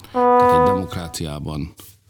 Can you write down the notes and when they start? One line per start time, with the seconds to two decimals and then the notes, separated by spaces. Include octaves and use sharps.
0.16 B3